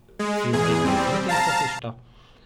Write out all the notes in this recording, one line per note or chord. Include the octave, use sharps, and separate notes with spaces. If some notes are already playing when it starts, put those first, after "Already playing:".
G#3
E2 G#4
G3 C4
F5 A5 A#5